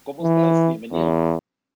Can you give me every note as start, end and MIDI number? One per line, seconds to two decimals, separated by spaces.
0.23 0.71 52
0.92 1.36 40